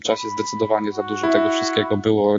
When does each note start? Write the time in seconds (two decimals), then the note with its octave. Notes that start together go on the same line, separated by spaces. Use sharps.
0.11 B5
0.94 F#4
1.23 E4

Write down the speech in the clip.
czasie zdecydowanie za dużo tego wszystkiego było.